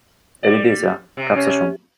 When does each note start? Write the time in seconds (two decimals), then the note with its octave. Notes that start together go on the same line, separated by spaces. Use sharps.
0.43 G3 D5
1.17 C3
1.36 C#4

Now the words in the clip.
LEDs, ja, gab's da schon.